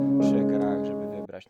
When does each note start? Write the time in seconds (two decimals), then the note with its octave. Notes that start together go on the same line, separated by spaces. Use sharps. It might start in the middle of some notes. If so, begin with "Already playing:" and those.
Already playing: C#3 G#3 C#5
0.20 G#3